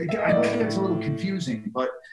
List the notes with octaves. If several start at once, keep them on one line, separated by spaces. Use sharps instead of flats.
E5
D#5
A2 D5
A2